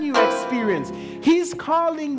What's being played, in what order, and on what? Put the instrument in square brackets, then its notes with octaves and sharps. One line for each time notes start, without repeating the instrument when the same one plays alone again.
[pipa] A#3 C4 E4 B4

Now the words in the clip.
new experience. He's calling